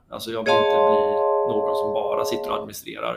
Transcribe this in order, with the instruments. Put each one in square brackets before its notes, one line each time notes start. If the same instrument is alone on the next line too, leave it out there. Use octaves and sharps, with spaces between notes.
[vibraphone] G#4 C#5 D#5 F5 A5 C6